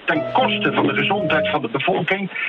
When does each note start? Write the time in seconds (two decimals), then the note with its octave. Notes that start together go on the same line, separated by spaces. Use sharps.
0.15 B2 E5
0.41 G#3 E5
0.67 B2
0.91 G#3
1.17 F#2 D#5
1.29 D#5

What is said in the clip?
Ten koste van de gezondheid van de bevolking.